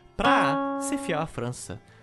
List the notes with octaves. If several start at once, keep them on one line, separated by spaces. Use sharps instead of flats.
C#4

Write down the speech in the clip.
para ser fiel à França.